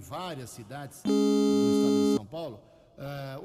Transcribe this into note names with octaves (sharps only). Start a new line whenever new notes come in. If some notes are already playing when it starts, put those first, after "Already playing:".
G#3 C#4 G#4